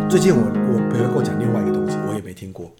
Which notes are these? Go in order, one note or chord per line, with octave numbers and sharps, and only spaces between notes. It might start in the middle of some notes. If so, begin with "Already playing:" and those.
Already playing: G#2 D#3
F#4
A#3
G#2
D#3
F#4
D#3
G#2
F#4
D#3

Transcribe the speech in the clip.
最近我我朋友跟我讲另外一个东西，我也没听过。